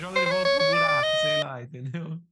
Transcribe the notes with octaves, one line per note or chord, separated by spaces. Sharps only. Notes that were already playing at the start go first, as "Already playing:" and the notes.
C5
C5
C#5
C#5
C#5
D5
D5
D#5